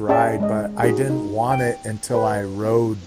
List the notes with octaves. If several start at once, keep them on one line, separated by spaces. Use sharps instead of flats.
C#4 G#4 D5 E5 G5 A5
G#3 D#5
D#4 F#4 G#4
D#4
G5
B4